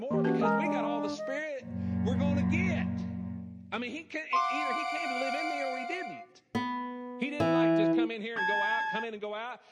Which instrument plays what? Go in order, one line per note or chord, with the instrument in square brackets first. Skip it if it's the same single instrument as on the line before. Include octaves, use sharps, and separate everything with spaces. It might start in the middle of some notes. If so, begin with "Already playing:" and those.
[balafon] E3 [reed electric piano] A#3 G4
[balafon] C#4 B4 A5 [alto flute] F#4
[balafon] G#3 [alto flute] A#4 [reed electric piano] D#5 G#5 A#5
[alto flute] D4
D#5
[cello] F#2 A#2
[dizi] F5 [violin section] F#5 D7 [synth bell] C6 D6
[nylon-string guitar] B3
E3
[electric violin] A5 G#6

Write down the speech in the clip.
more because we got all the Spirit we're going to get. I mean, he can, either He came to live in me or He didn't. He didn't like just come in here and go out, come in and go out.